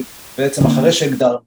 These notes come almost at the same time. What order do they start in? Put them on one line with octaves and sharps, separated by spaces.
D3 A#3 C4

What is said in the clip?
בעצם אחרי שהגדרנו